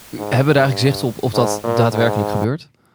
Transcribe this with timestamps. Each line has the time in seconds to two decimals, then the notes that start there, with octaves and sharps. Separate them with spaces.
0.19 G#2
0.48 G2
1.34 G#2
1.63 A#2
1.92 G#2